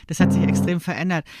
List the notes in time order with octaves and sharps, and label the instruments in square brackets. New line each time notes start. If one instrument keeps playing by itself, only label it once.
[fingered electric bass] G2 C#3 G3 C4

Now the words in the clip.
das hat sich extrem verändert.